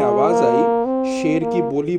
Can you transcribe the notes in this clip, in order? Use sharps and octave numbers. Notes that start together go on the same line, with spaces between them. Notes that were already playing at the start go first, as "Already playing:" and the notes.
Already playing: G#3
A#3
C4
A#3